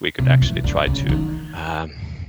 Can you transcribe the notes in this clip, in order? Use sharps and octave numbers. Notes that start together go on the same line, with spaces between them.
C3
E3
D3
C#3
D#3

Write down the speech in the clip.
we could actually try to um,